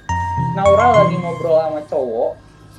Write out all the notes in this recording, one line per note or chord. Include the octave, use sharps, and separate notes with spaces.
F2 A#5
C3 E3
F2 C#6
C6
C3 E3 C6